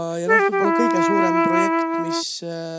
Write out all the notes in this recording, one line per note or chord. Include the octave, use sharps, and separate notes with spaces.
A4
G4
G4
E4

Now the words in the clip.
ja noh, võib-olla kõige suurem projekt, mis,